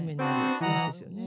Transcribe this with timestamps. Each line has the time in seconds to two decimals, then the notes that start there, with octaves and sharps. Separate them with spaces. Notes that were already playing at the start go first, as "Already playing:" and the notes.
0.19 B3 C4 D4 F#4
0.60 E3 D#5 F#5 A#5